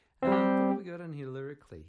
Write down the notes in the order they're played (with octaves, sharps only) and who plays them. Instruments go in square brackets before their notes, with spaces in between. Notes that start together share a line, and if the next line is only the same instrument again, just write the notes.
[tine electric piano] C4
G3
G4